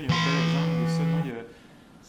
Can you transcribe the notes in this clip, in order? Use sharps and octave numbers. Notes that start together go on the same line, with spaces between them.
E3 C6